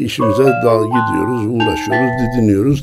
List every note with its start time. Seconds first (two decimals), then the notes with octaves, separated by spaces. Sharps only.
0.19 C5 C#5 B5 C#6 D6
0.45 D5 F5 F6 E7
0.67 F4 A4 E5 C6
0.91 G5 A5 C6 F#6
1.60 D#4 G#5 A5 G6 F7
1.90 B4 E5 G5 A5 A6 B6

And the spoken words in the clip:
işimize dal gidiyoruz, uğraşıyoruz, didiniyoruz,